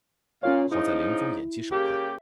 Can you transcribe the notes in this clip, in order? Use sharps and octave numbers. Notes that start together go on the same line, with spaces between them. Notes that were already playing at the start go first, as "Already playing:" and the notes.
A#2 C#4 F4 C#5 F5
C#3 F3 D#4 E4
C#3 A#3 G4